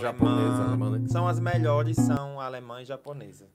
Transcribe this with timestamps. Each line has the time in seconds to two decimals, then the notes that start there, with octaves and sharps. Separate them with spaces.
0.22 A#2 C4 D4
0.67 A#2
1.10 A#2
1.53 A#2
1.97 A#2 B3 C#4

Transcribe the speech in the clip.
Japonesa, alemã, né? São as melhores, são alemã e japonesa.